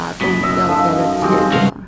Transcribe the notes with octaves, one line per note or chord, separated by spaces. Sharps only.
F#1 F#2 B2 B6
F#2 D#5 E5
F3 D#4 A4 D#5
D#3 G3 G#3 C4 D6
E1 G2 C#3 F#4 F5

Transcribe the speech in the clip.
把它冻掉之后再切掉啊。